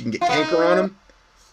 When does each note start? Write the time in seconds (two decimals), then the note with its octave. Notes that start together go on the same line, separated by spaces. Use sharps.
0.21 F4
0.29 B3
0.37 D#4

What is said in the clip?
You can get canker on them.